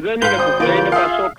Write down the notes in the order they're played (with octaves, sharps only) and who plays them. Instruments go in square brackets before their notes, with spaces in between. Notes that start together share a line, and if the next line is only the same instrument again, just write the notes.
[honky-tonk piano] G#2 F5 [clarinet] B4 [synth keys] G6
[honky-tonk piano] G#1 D#6 [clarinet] C5
[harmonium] C#3 E3 [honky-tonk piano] A#3 D7 [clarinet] F4
[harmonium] G#4 [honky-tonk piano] E5 F5